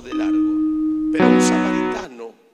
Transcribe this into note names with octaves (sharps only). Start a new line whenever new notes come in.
D#4
F#3 B3